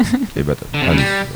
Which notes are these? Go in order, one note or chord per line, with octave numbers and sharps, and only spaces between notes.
D3
C3
C#3
G3